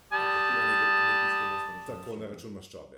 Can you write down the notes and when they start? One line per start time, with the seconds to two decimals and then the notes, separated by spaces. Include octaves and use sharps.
0.13 G3 A5 D#6